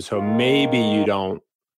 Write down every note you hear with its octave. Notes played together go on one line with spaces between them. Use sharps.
G#2 D#3 A#3 F4